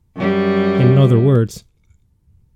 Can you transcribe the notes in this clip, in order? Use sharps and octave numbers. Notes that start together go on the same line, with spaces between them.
F#2 G3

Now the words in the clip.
In other words,